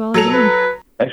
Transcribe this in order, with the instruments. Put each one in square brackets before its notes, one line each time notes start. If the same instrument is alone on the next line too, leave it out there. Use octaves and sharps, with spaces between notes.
[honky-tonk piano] F#3 A4 F7
[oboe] B4